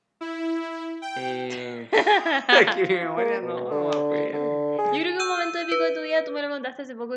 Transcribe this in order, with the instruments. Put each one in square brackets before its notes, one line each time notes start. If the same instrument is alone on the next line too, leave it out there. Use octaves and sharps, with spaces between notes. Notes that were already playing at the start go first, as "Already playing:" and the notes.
[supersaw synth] E4
G5
[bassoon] F4
A#3
B2
D3
D3
G#4
[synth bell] E6 G6 D#7
B4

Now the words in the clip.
Eh, que mi memoria no, no me acuerdo. Yo creo que un momento épico de tu vida, tú me lo contaste hace poco